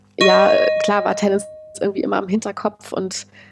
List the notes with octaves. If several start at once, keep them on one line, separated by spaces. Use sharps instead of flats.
D#5 C#6 D#7